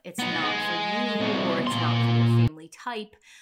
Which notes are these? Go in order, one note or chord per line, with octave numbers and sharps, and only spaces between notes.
B3 D#4
G#3
C2 B2
A#2 C6